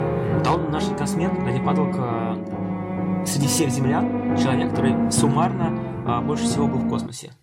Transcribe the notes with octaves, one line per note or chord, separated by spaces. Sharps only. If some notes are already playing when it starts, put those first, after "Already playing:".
Already playing: E1 D#2 D#3 F3
E1 D#2 D#3
E2 B2 G3 G#3
E2 B2 F#3 G#3
G#2 F3 A3 C#4 E4
G#2 F3 F#3 A3 C#4 E4
G#1 G2 E3 F#3
G#1 G2 E3
G#1 G2 D#3 B3
G#1 G2 D#3 B3
G#1 G2 E3
G#1 G2 E3 A#3
C2 C3 F3 A#3
C2 C3 F3 A3
F1 F2 D3 A#3
F1 F2 D3